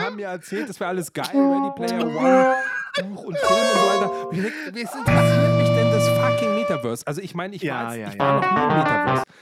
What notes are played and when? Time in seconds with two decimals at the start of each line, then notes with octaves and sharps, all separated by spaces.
1.34 C#4
1.78 A#3
2.20 C4
3.43 C#5 E5 A5 C#6
3.76 A#3 G4 C5
5.07 A#2 E3 D5
8.20 C#3
8.42 F#4
8.56 D3
8.70 D#3
8.86 D4
9.07 C3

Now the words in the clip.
haben mir erzählt, das wäre alles geil. Ready Player One. Buch und Film und so weiter. Und ich denke, was interessiert mich denn das fucking Metaverse? Also ich meine, ich, Ja, war, jetzt, ja, ich ja. war noch nie im Metaverse.